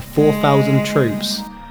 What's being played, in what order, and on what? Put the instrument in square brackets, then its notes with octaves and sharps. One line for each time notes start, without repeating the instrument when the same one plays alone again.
[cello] G#3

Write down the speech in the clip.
4,000 troops.